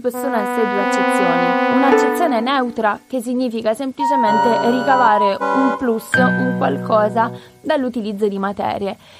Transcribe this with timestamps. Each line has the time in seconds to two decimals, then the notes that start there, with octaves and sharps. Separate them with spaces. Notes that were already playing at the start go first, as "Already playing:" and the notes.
0.15 B3
0.80 C4
1.88 D4 A4
3.99 A#5
4.27 C#3 G3 F#6
4.90 B5
5.40 G3 C#4 B4 C6
6.14 B2 F#3 G6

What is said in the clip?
possono essere due accezioni. Un'accezione neutra che significa semplicemente ricavare un plus, un qualcosa dall'utilizzo di materie.